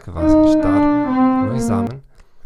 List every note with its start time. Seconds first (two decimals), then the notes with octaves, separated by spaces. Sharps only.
0.18 D#4
0.63 D4
1.08 C4
1.52 A#3